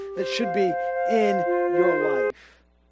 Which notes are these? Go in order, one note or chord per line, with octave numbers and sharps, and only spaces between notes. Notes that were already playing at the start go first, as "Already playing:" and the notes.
Already playing: G4
C5
F5
C5
F5
C5
F4
C5
G#4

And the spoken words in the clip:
that should be in your life.